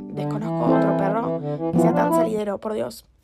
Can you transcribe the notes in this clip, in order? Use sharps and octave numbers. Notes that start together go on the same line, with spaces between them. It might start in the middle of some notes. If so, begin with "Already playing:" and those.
Already playing: G3 B3 D4
D3
E3
C4 E4 A4 C5
E3
D3
E3
E3 F3 B3 F4
D4
E4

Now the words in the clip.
Desconozco otro perro que sea tan salidero, por Dios.